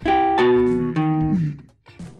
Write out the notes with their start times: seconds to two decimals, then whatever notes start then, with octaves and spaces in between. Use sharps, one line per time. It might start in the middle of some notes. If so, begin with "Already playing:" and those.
0.06 E4 G4
0.38 B2 F#4 A5
0.96 D#3